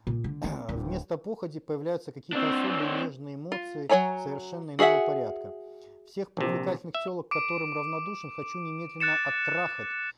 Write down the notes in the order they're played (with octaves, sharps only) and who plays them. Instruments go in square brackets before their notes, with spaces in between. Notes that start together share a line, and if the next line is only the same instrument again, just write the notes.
[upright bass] A#2
D3
C4
D1
[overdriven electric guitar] C4 D4
[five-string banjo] F4
F#3 A4 C#5 G#5 A#5
F#4 G#4 D#5 E5 F#5
[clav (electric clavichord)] A#1 C3
E5
[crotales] D6 D7
F#6 A6 C#7 E7